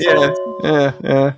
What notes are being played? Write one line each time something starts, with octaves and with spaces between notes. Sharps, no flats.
F#4 C#5 D#5 E5 C6